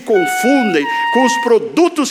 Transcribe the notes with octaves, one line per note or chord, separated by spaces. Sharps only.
F#5
A#5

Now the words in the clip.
confundem com os produtos